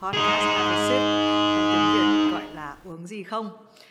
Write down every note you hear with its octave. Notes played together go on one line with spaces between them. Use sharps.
D#4 G#4